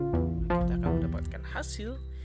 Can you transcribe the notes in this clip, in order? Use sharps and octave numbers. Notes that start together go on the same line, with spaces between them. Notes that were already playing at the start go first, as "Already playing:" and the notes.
Already playing: C#3 F4
E2
F3
E2